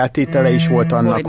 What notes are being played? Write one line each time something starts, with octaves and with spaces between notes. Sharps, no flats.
E3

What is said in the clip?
feltétele is volt annak, Hogyne.